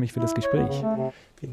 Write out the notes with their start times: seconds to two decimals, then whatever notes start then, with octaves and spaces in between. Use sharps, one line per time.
0.15 E4
0.43 C#5
0.55 B3
0.67 C#3
0.82 A3
0.96 C3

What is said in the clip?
mich für das Gespräch. Vielen